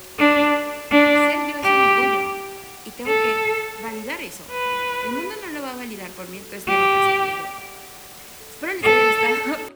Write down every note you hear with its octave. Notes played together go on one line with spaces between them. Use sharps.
D4
D4
G4
A4
B4
G4
A4